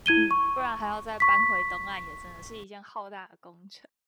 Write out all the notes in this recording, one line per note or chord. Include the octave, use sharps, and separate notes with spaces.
E4 G#6 D#7 G7
C#6
C#6 B6